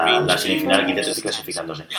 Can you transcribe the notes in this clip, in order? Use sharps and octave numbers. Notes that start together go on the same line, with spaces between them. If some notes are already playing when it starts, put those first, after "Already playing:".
Already playing: G#3
F#4
F#2
F#2 D#4
C4
D#3 C#4